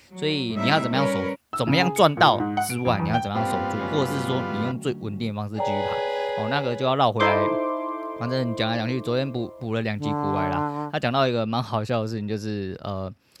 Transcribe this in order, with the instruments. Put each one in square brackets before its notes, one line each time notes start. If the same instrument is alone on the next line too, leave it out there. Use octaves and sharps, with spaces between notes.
[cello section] F#3
A2 G3 C4 D#4 E4 E5
G3 C#4 A#4 B4 C#5
[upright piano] E6
C#3
G#4
C#7
A#2
G#2
F#5
D7
F2
E2
G5
[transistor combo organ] G2 B3 F4 [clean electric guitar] A#2 C4
[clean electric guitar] D2 F#3 C#4
[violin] G#4 B4 [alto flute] C#5 [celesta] D5 G5 A#5
[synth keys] D#4 E4 A4 C5 C6 D6
[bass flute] D3